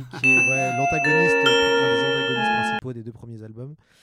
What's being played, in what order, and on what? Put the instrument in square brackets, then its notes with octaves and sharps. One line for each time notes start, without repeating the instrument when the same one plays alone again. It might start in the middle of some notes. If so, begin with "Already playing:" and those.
[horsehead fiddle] C4 [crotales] E7
[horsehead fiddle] F5
[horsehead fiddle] C#4 A#4 [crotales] A6
[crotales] F6 G7
[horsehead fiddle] A3 G#5